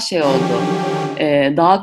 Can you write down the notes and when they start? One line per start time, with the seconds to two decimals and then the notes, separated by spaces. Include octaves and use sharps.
0.21 D3 D#3 F3 F#3 C#4 G4